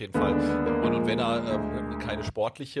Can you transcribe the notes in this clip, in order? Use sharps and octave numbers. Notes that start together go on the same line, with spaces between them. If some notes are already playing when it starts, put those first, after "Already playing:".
D#2 D3 G#3 B3
D4
B3
A#3
A#2 F3 G#3
D2 D3 G#3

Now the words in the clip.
jeden Fall. Ähm, und, und wenn er ähm, keine sportliche